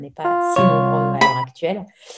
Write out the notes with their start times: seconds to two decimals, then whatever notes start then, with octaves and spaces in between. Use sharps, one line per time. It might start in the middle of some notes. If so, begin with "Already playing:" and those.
0.25 F4
0.56 C2 B2 F4 C#5
1.21 B5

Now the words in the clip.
pas si nombreux à l'heure actuelle